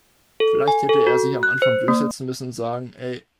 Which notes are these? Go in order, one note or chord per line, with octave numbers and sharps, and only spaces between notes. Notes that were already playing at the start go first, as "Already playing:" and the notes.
A4
G#5
A4
F#4
F#6
C5
A#3